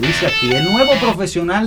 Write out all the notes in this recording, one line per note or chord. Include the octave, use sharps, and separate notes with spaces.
E2
A4
F#5
E3